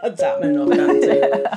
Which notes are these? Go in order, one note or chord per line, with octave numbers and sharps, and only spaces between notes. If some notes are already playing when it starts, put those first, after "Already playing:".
C#5
D4
F4
G#4
C#5